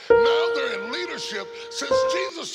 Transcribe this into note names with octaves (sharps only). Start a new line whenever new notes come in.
A#4
C5